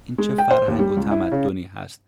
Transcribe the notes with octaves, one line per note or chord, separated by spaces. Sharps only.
G#3
G5
C5
D#2
G3
C#2
E4
C#3